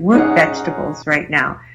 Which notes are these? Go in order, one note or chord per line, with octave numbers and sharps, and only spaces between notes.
C#4 D#4 G#4 F#5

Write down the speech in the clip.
root vegetables right now.